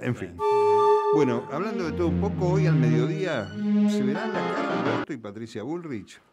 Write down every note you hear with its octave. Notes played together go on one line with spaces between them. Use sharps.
G#4 A5 D6
A#3
F2
D#3
F#6
G#3
F#4 A4
F3 C4 G#4 A4 D#5
C#4 D4 F4
F3 G3 D4 D#4
A#2 C#4 D4 E4 F#4 G#4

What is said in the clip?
En fin. Bueno, hablando de todo un poco, hoy al mediodía, ¿se verán la cara Alberto y Patricia Bullrich?